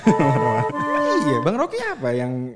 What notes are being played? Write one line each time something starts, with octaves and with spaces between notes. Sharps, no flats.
A4 D#5 A5 B5
D4 D5 C6